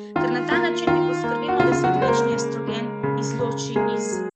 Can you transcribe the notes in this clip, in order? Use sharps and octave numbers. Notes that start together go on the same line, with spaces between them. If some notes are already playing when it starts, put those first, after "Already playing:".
Already playing: G#3
D#3 F4
A#3 F4
D#3 F4
A#3
F#4
C#3 F4
F4
F#3 F#4
G#3
C5
A#3 A#4
C#3
G#3
C#3
C#3
G#3 A#3 G#4
F#3